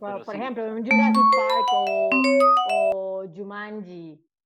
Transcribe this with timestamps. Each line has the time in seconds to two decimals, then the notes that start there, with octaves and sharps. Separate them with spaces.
0.91 A3
1.15 C#6
1.33 C5
1.50 B5
1.68 F#5
1.87 E5
2.12 C4
2.24 C#5
2.40 D#6
2.57 F#5
2.69 E5